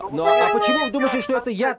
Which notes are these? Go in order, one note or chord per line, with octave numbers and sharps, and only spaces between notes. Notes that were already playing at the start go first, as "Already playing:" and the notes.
G#4 E5
D#5
D5